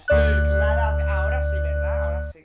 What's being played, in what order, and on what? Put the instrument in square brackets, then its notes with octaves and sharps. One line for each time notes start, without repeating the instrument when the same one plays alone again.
[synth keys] D2 D5 F#6